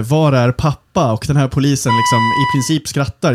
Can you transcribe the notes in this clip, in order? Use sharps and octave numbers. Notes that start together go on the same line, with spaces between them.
B5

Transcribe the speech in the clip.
“Var är pappa?” Och den här polisen liksom i princip skrattar.